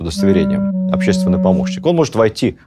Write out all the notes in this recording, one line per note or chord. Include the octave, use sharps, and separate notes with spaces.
G3
F#3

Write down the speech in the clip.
удостоверением, общественный помощник. Он может войти